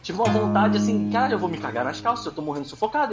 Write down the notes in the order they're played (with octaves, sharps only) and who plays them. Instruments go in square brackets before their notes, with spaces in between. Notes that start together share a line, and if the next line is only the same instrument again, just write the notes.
[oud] G#2 F4